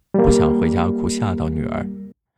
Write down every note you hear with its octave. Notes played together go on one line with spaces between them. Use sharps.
G3 A#3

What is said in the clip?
不想回家哭，吓到女儿。”